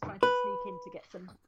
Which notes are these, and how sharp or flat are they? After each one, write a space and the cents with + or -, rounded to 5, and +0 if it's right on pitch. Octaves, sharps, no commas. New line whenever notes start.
B4 +0